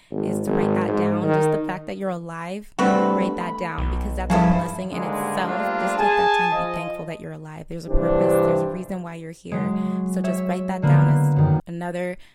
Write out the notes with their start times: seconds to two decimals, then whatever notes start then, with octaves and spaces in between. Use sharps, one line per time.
0.11 G#1
0.46 G#1
0.88 G#2
1.23 D#3
2.79 G3 A3 C4 D4 F#4 B4
3.41 B5
3.78 B1
4.30 G2 F3 C#4 E4 G#4 A4
4.90 D#2 G#2 D3 G3 G#3
5.45 G3 A3 A#3 C4 D4 F4
5.97 G#4 G#5 A5
6.52 F3 D#5
7.89 G2 C3 E3 D4 G4 C5
9.51 F#3 G#3
10.24 C#5 E5 E6
10.82 D3 A#3 B3 B4
11.36 F#2 D#3